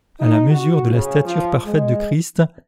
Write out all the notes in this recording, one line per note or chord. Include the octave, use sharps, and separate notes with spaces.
D#4
F#4
C#3
F3
G#3